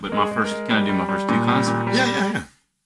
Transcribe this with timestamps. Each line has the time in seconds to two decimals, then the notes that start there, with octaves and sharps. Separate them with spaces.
0.09 G#3 A#4
0.19 G#4
0.31 G#3
0.44 A#4
0.51 G#3
0.70 G3
0.89 G3
1.09 G3
1.29 A#2
1.48 G3
1.67 A#2
1.87 G3
2.05 G3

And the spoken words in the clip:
But my first, can I do my first two concerts? yeah, yeah, yeah.